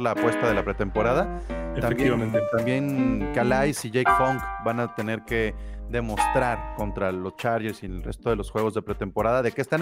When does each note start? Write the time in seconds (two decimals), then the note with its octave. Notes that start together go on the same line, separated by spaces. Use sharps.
0.15 G#3 B3 D#4
0.95 F3
1.50 E2
1.99 D#3
2.19 A2
2.34 D5
2.57 G2
2.98 C4
3.20 D3
3.40 G#3
4.05 F5 G5 B5 D6
6.17 D#4 G#5 A5 D#6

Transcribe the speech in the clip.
la apuesta de la pretemporada. Efectivamente. También Calais y Jake Funk van a tener que demostrar contra los Chargers y el resto de los juegos de pretemporada de qué están